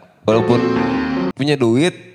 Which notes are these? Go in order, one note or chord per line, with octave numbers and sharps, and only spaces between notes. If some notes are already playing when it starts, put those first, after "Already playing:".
F3 F#4 A4
C4
D#2
F3 F#3